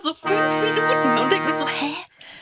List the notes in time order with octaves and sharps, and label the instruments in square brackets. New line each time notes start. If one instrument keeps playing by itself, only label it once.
[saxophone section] A#2 D#3 [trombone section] D#4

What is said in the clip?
so fünf Minuten und denke mir so, hä?